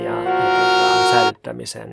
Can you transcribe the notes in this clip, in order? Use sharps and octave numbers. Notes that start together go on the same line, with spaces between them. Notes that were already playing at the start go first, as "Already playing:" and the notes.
Already playing: A#2 F3
F#4 A#4